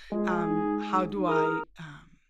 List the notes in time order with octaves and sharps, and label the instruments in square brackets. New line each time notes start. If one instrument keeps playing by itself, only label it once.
[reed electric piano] G#3 [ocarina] F4 [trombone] G#4
[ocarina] D#4
[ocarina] G#4 [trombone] A#4 [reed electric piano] D#6 F6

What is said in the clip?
Um, how do I um,